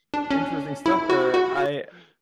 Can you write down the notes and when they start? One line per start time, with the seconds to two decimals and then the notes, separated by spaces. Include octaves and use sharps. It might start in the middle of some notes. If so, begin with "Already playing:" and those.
0.14 D4
0.31 C#4
0.86 E4
1.10 F#4
1.34 F#4